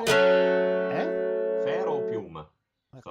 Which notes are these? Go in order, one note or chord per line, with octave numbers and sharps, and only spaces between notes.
F#3 A3 B3 C#4